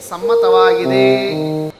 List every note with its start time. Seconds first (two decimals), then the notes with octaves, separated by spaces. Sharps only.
0.23 A#4
0.83 C3
1.30 D#3